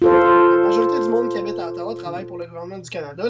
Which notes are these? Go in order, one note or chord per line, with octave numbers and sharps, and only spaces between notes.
F4 A4 C5